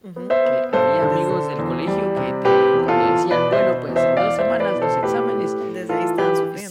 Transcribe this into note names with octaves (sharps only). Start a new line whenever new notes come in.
B3
C5 E5
B3
G2 A4 C5
D3
D3
E2
G3
C3
C3 G4 B4
E2
F4 A4
E2
B2 B4 D5
C5 E5
B2
E2
C5 E5
E2 D5 F5
C5 E5
E2
B4 D5
B2
A4 C5
A2 G4 B4
A2
A2
E3 F4 A4
E3 G4 B4